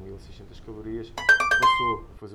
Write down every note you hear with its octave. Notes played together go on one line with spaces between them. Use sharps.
B5
G6
D6
G6
C6